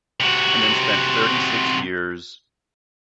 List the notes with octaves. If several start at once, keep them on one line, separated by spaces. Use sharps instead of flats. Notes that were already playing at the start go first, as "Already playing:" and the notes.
C3 F#4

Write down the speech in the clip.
and then spent 36 years,